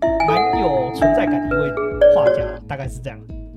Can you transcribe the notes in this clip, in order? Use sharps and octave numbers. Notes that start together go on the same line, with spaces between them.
E4 E5
G#5
A4
F#5
E4
E4
D4 E5
D4
B4
G#4
C#5 D5
F#4 C#5